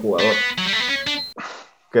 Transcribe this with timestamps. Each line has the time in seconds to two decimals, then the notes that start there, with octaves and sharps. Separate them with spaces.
0.20 A3
0.31 B3
0.58 F#3
0.66 G3
0.73 A3
0.80 B3
0.88 C#4
1.07 D4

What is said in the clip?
jugador. Que